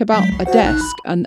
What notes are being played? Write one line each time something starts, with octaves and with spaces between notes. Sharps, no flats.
F#3 G#3 B6
C2
F#4 C5 F#5
A#1 D#4 F#6
B5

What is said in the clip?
about a desk and,